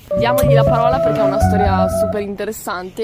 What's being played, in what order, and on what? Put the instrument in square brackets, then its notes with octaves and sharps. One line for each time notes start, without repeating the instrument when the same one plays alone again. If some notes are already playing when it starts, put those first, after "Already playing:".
[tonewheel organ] D5
[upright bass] B2
[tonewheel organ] D5
[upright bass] C#3
[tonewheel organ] C#5
[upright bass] D3 [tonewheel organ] E5
[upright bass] E3
D3
C#3
[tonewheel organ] E5
[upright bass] F#2 [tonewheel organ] F#5
[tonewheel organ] G5
[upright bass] F#2 [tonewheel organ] F#5
[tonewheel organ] E5
[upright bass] F#2